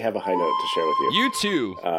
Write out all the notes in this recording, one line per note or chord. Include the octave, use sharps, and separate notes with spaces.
A5
B5
C6